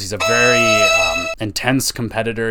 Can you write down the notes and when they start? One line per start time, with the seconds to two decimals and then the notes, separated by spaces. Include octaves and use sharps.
0.20 E5 E6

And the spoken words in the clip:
He's a very um, intense competitor.